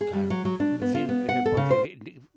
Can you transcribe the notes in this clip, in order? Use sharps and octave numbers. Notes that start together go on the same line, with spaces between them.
G#4
G3
F#3
F#3
D4
B3
F4
B3
F#5
A4
C#3
C5